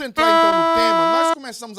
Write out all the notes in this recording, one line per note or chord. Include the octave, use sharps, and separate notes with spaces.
D#4
E4
E4